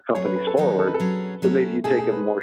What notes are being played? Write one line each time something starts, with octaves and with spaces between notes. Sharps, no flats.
F#3 A3 C#4 G#4 C#5
B4
B4
A4
E2 D#3 F#3 B3 D#4
A4
B4
A4
F#3 C#4 G#4
F#3 A3 C#4 E4
B2 A3 D#4 G#4 A4
G#4
B4